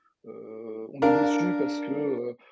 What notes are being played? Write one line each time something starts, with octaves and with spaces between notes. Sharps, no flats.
D4 A#4 F5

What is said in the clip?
euh, on est déçu parce que,